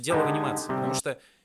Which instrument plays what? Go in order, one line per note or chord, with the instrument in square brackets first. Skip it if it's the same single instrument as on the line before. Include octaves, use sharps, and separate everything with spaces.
[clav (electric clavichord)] D3 G#3 D#4 G4
C3 G3 C4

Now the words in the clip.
дело в анимации, потому что